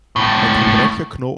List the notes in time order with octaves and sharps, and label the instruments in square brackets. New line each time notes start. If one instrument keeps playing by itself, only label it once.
[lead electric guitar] C#2 A2